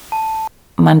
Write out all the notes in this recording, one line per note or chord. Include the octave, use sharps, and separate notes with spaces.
A5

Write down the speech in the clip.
man